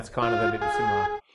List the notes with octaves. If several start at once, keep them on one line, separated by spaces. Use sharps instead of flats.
F4
G#4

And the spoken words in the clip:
it's kind of a bit similar.